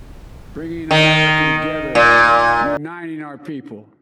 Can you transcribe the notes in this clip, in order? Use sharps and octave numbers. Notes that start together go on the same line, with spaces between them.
D#3
A#2